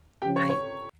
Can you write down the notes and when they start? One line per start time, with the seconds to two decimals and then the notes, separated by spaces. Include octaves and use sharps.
0.22 C#3 F3 C#4 G4 G5
0.36 C#5 C#6
0.49 C#5 C#6